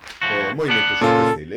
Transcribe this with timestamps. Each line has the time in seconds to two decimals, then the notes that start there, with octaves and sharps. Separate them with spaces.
0.22 A2 F3 F#4
0.68 B3 D4 F#5
1.01 A#2 C#3 C#4 F4 A4